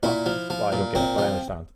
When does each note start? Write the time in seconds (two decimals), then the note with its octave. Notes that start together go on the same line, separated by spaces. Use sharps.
0.03 A#2 E4
0.26 F3
0.50 F3
0.72 A#2
0.95 A#2 C4
1.18 F3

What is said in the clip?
But well, I don't get it, but I understand.